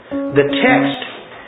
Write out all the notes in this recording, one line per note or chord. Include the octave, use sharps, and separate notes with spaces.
C#4
C#4
C#4
C#3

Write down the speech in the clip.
The text